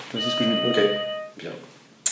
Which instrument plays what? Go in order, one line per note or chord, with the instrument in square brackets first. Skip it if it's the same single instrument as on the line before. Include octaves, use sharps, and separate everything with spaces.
[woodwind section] D#5 [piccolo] F#7